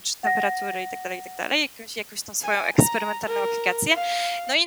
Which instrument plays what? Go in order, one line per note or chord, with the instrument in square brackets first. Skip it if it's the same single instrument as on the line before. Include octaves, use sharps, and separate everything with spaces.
[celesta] F#5 A#6
[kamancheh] G#5
A#5
A#4
F5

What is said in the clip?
czy temperatury i tak dalej, i tak jakąś, jakąś tą swoją eksperymentalną aplikację, no i